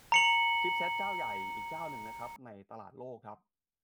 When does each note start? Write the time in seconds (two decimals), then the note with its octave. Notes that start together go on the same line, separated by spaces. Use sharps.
0.12 A#5 C#7 F#7